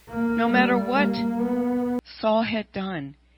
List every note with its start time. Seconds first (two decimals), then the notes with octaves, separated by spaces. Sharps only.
0.10 A#3
0.53 G3
0.96 A#3
1.40 B3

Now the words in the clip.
No matter what Saul had done,